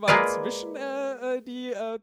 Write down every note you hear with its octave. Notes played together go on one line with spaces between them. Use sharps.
G#3 A#3 F4 B4 D5